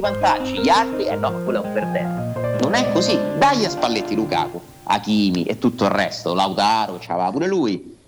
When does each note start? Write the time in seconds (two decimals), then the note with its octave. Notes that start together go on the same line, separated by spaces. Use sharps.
0.03 G#2 C5
0.21 D#4
0.40 C4
0.57 C4 A#4
0.75 C4 A#4
0.92 D#4 C5
1.11 G#2 A#4
1.28 F3 C5
1.46 G#3 D#5
1.64 G#3 G5
1.78 F3 G#5
1.91 G5
2.00 F3 F5
2.18 A#2 D#5
2.36 A#2 C5
2.44 D5
2.54 G#3
2.71 A#2 D#5
2.84 D5
2.89 G#3
2.96 C5
3.06 D4 D5
3.24 D3
3.42 D3
3.59 F4
3.67 F5
3.77 D4 G5
3.96 F4
4.13 D3
4.30 F4 G5